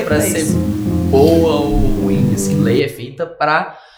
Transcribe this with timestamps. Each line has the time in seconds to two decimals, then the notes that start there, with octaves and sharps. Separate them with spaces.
0.11 G#2
0.31 G#2
0.48 F2 G#2 F3
0.67 G#2
0.86 F2 G#2 F3
1.05 G#2
1.23 G#2
1.42 G#2
1.60 G#2
1.79 G#2
1.97 G2
2.16 D3
2.35 G2
2.52 D3